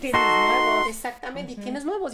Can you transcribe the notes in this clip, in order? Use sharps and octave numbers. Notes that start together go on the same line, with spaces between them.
D#4 F#4 A4 C6